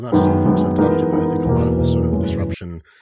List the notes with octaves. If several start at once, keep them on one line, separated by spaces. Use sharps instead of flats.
F#2 D#3 G#3 B3
F#2 D#3 G#3 B3
E3 G#3 B3 D#4 A#4
E3 G#3 B3 D#4 A#4
E2 B2 A#3
E2 B2 A#3
F#2 E3 G#3 C#4